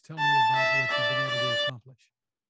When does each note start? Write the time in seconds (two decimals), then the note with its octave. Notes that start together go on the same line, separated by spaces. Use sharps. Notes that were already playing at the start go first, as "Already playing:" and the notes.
0.19 A5
0.56 E5
0.91 D5
1.28 D5